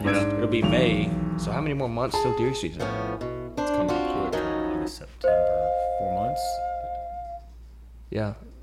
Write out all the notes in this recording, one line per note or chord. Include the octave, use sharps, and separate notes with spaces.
G#2 D4 E6 G#6 D7
B1 E2 D#3 F7
G#4 A5
A2 F3 B3 C#4
B2
D4 C5
C4 F4 F#4
D#3 F3 F#3 C#4 D#4 E4
C5 D#5 F5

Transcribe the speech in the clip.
Yeah. It'll be May. So how many more months till deer season? It's coming up quick. July, August, September, four months. Yeah,